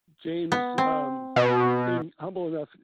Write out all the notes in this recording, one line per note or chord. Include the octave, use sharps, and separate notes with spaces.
B3
C4
B2